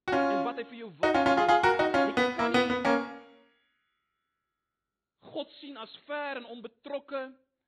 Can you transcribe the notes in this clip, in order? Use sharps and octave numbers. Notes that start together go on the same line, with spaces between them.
F#4
C#4 F4
D#4 F#4
C#4 F4
C#4 F4
F4 G#4
F4 G#4
F#4 A#4
D#4 F#4
C#4 F4
B3
A#3
B3
B3
A#3 C#4